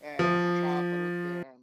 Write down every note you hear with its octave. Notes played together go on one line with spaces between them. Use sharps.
F3